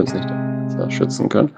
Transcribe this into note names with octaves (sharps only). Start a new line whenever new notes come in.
C3 G#3